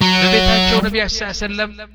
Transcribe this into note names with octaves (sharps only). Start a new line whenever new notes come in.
F#3